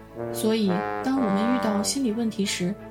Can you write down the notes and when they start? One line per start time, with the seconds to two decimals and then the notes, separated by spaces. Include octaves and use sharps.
0.16 A#2
0.67 G#2
1.17 G2